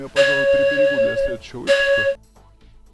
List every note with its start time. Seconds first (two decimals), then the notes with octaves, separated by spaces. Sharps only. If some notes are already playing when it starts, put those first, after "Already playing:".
0.17 C#5
1.68 C#5